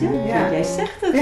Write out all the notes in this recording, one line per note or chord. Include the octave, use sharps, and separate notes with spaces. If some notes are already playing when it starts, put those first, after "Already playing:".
Already playing: C3
C#4
C#4
F3